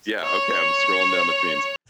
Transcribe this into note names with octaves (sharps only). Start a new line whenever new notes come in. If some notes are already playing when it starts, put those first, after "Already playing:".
C#5